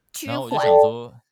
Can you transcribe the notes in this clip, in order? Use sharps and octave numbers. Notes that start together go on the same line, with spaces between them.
A4 D5 G5 A5